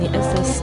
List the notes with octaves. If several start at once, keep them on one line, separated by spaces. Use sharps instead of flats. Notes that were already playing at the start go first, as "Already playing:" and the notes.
Already playing: E2 C3
C4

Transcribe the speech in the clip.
ni estas